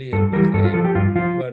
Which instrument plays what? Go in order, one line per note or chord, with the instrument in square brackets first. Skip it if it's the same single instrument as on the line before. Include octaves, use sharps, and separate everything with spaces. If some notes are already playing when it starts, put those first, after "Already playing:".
[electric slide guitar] G2 A4
E3 G3 A#4
G2 A4
F4
F3 A4
G4
G2 F4
F3 F4